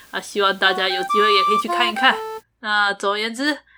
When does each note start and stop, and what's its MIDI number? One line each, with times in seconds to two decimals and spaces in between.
0.64 0.86 66
0.90 1.06 79
1.10 1.60 86
1.68 1.90 65
1.96 2.09 79
2.11 2.37 69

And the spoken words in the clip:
啊，希望大家有机会也可以去看一看。那总而言之，